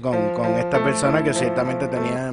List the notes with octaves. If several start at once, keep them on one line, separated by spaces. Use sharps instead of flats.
F3
F3
A3
E4
F3
F3
A3